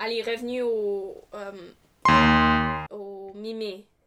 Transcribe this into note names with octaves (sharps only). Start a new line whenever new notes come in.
D#2 C6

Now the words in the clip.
Elle est revenue au, euh, au mi-mai.